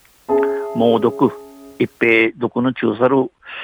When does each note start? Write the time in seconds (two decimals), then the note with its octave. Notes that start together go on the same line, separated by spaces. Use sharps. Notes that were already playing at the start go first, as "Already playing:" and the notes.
0.29 C#4 G#4 E5 A5